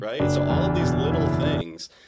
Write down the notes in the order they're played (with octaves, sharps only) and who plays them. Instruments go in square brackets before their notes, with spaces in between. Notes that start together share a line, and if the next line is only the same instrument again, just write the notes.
[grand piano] F#1 D4
E2
B2
F#1 E4
D4